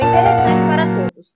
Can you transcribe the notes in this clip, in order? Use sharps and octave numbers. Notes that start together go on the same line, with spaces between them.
A#2 A5
F#5
F5
F#5
F#3 A#3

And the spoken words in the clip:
interessante para todos.